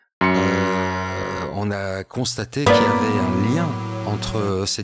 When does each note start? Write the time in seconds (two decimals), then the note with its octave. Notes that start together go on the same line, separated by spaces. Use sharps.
0.21 F#2 C6 C#7
2.66 A2 F#3 A#3 B3 D5 B5 D6